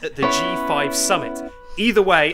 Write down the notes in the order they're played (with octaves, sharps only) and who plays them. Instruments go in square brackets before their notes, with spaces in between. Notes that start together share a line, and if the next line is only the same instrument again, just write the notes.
[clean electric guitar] B3 C#4 E4 [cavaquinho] B4 C#5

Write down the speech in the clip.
at the G5 summit. Either way,